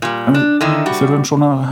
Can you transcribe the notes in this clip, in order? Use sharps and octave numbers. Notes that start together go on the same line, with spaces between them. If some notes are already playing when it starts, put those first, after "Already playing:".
A#2 G3
D4
D3 D#3 D#4 E4
G3 F#4